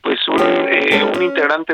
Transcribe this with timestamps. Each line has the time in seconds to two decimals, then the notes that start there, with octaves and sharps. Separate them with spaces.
0.38 C#4 F#4 G4 A4 B4 C#5
0.91 G3 G#3 C#4 A4 B4
1.14 C#4